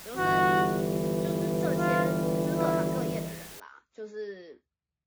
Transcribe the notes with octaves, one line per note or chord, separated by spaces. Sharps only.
G1 G2 E3 F#4
F4
E4